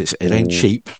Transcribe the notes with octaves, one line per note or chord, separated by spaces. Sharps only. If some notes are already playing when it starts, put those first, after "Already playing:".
F2